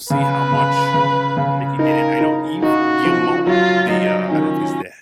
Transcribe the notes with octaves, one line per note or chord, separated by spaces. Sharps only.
C#3 B4
C#3
C#3
C#3
D#4 A#4
D#4
D#4 F#4
F3
F#3 F4
F#3 D#4
D#3 C#4